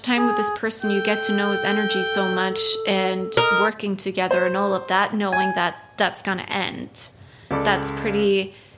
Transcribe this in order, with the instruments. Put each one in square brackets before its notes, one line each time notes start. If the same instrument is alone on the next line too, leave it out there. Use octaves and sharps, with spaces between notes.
[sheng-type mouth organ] G#4
[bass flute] A4 [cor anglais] G5
[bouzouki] A#4 [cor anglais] D#5
[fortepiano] C5
G#5
[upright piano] C#2 C#3 A4 D5 D6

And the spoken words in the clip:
time with this person, you get to know his energy so much, and working together and all of that, knowing that that's going to end. That's pretty